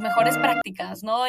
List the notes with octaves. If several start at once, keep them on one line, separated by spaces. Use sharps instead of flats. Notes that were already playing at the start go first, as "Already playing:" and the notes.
Already playing: F5
D#3 B3 D4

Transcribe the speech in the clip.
mejores prácticas, ¿no?